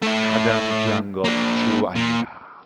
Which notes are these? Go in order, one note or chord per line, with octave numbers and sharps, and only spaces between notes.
A3 E4
A#3 D4
A#2